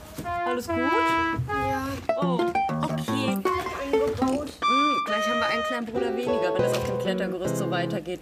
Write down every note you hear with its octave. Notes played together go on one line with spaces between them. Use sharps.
F4
E4
G#4
E5
F3
F4
G5
D#2
D#2
A2
G3
F#4
C6
A4
C4
D6
D#5
C4 F#4 G4
E4 A4 B4 C#5
B2 G#3 F#4 B4 C5 G5
F#3 A#3
C3 E3 G#3 C5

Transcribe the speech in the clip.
Alles gut? Ja. Oh, okay. Mm, gleich haben wir einen kleinen Bruder weniger, wenn das auf dem Klettergerüst so weitergeht.